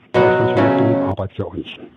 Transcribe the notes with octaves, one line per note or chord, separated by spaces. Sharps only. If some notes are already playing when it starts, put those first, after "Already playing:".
B2 F#3 B3 F#4
C#3 F#3 A3 C#4